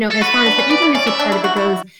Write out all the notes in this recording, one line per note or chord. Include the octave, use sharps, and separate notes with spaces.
A4
F#4 B4
E4
D4
C#4
B3 D5
E4
C#4 D5
C#4 E5
D4
E4
F#4
E4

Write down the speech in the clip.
know as far as the intimacy part of it goes